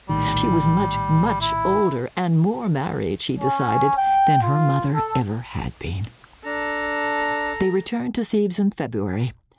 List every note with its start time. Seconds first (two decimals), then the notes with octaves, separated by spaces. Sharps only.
0.09 A#1 A2 D#3 G3
1.41 E4
3.38 C#4
3.96 G5
4.42 F4
4.94 A4
6.45 D4 A4 A#5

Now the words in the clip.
She was much, much older and more married, she decided, than her mother ever had been. They returned to Thebes in February,